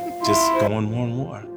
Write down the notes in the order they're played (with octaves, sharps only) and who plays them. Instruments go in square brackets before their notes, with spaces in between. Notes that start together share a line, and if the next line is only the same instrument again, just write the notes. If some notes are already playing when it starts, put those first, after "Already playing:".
Already playing: [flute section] F5
[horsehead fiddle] E4 [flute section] C6
[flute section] C5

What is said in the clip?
just going more and more.